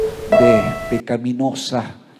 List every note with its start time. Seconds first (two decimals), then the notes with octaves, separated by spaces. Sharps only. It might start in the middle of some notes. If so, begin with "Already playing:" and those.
Already playing: A4 C#5
0.32 B4 E5 F#5 C#6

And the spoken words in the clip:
de pecaminosa,